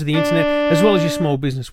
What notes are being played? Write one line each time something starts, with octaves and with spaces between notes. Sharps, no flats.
D4